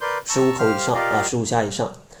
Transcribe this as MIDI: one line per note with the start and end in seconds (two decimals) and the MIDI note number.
0.01 0.18 70
0.01 0.18 71
0.01 0.18 74
0.01 0.18 84
0.01 0.18 91
0.29 0.57 81
0.29 0.57 82
0.29 0.57 85
0.29 0.57 88
0.59 0.87 67
0.59 0.87 72
0.59 0.87 77
0.59 0.87 89
0.94 1.26 65
0.94 1.26 67
0.94 1.26 70
0.94 1.26 74
0.94 1.26 75
0.94 1.26 77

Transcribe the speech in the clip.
十五口以上啊，十五下以上。